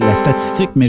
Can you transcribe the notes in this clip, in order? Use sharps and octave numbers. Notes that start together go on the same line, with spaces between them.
G3 G#3 C4 A4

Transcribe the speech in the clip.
la statistique, mais